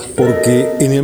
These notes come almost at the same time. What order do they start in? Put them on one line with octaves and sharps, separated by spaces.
A#4 A4 D#5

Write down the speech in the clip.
porque en el